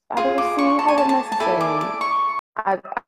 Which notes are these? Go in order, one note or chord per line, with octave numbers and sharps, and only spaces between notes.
F4 G#4
D6
C#6
A5
G#5
A5
A5
A5
E4 A4 D5 G#5
D6
D6
C#6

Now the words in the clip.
I don't see how it necessary. I